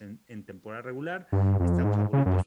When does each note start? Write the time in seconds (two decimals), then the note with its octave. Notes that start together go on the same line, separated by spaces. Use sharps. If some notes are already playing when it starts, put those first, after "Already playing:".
1.32 G2
1.60 F2
1.84 G#2
2.13 C#3
2.26 F#2